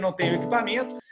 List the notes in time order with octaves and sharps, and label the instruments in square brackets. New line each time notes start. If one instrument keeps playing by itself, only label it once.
[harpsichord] C#3 E3 [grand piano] B3 D4 A4 E5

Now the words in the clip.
não tem o equipamento.